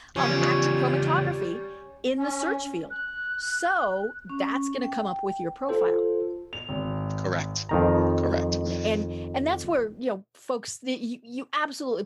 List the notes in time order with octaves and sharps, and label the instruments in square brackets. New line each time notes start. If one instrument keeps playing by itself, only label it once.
[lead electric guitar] E2 C#3 [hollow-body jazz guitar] F3 [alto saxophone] G3 [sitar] C#4
[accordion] C#4
[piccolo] F#6
[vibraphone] C#4
G5
[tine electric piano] F4 A4 C5
[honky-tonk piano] F7
G#1
[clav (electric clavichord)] F2 D#3 A#5